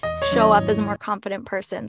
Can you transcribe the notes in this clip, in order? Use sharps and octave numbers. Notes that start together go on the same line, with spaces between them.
E2 D#5
C#5
D#3 F#3 C#4 E4
D#5
G#2